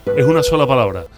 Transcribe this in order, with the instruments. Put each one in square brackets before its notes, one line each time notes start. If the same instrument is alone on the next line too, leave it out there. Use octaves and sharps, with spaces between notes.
[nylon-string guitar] B4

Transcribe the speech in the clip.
es una sola palabra.